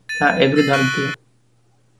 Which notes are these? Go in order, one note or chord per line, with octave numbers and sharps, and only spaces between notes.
A6 D#7
E6 A6 A#6 C7 D#7 F#7
C#6 F#6 A#6 B6 D7 G7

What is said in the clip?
Está, es brutal, tío.